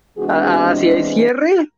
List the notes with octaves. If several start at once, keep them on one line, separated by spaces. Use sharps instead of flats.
C3 E3 G#3 B3 D4 F#4 G#4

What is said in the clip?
hacia el cierre.